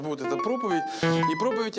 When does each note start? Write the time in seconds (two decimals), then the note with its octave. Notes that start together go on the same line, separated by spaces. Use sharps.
0.24 F4
0.39 C#6
0.71 G5
1.03 E3
1.23 B5
1.51 A4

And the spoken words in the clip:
будет, это проповедь. И проповедь